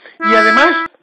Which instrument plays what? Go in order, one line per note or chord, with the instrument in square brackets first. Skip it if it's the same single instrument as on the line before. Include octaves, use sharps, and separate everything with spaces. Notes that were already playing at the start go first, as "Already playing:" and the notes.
[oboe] E4